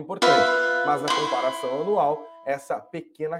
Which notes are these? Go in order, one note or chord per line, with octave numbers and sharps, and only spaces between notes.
F4 B4 E5
E4 C6